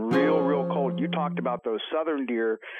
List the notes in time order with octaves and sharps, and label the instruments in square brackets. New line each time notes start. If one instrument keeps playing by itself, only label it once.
[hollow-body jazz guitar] F3 C#4 F4 G#4 C5